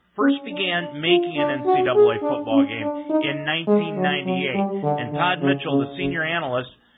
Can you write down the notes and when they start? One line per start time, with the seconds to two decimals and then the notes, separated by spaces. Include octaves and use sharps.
0.21 C#4
0.50 D4
0.79 D4
1.08 F4
1.37 D4
1.66 F#4
1.95 G#4
2.23 D4
2.51 C#4
2.81 D4
3.10 D#4
3.67 G#3
3.97 F#3
4.26 F#3
4.54 G3
4.83 D3
5.12 D3
5.41 C#3
5.69 C#3
5.99 C#3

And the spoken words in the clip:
first began making an NCAA football game in 1998, and Todd Mitchell, the senior analyst